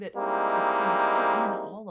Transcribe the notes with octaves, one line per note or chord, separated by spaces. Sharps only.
G3 G#3 A#3 C4 D#4 E4